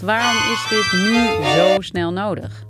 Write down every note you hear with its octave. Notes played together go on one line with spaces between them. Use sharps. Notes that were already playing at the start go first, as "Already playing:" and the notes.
A5 C6 C#6 D#6 F#6
D6 E6 G6 B6
A4 F5 D#6
D#4 F#4 D5 F5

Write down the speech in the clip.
Waarom is dit nu zo snel nodig?